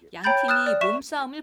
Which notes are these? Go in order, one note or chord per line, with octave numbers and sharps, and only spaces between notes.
C#5 G5 A#5 B5 G6 A6
D#6 F6 F#6 A6 E7
D5
E5 C#6 E7